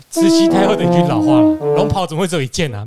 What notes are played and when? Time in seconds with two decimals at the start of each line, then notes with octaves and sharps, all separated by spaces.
0.16 E4
0.49 E2
0.78 F3
1.11 D#4
1.60 D3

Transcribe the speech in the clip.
慈禧太后的一句老话啦：“龙袍怎么会只有一件啊？